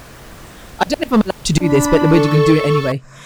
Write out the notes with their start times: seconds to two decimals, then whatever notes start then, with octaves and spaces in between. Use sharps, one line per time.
1.61 D4 B5
2.05 A4 C#6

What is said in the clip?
I don't know if I'm allowed to do this, but we're going to do it anyway.